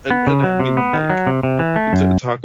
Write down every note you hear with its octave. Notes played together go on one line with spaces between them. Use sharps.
B3
C#3
F#3
C3
B3
D#3
F#3
C3
C3
E3
A3
F#2